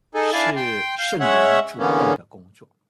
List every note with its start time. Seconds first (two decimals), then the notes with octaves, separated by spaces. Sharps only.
0.15 D#4 G#4 A4
0.33 D4 E4 D5 F5 G#5 A5
0.56 G5 C6
0.98 F5 G6
1.20 G#3 C#4 C#5 E5 F#5
1.79 E2 D3 A#3 B3 C#4